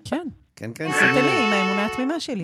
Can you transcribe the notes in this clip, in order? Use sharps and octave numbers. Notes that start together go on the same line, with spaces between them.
F#4 A4